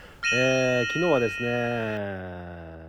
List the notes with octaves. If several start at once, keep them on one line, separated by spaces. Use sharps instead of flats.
F6 A#6 D#7 E7 F#7 G7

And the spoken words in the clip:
えー、昨日はですね、